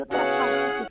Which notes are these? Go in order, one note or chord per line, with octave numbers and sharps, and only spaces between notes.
C#3 B3 C#4 E4 F#4 G#4 F#5